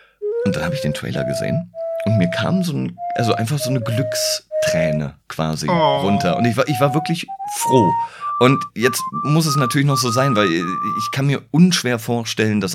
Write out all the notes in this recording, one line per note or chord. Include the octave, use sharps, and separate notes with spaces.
G#4
A#4
B4
C5
E5
E5
F5
D#5
D5
C#5
D#5
D#5
D#5
F5
F#5
G5
G5
G#5
A#5
D6
D6
C6
D6
D#6
D6
D6
D#6
D#6
D6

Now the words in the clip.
Und dann habe ich den Trailer gesehen und mir kam so ein, also einfach so eine Glücksträne quasi Oh. runter. Und ich war, ich war wirklich froh. Und jetzt muss es natürlich noch so sein, weil ich kann mir unschwer vorstellen, dass